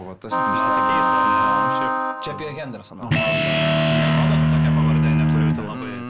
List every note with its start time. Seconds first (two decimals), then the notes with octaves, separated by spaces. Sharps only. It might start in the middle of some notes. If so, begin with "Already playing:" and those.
0.31 C4 D#4
3.11 D#2 E5